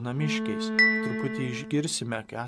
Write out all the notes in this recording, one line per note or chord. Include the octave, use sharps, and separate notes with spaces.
A3
B6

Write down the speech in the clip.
namiškiais. Truputį išgirsime, ką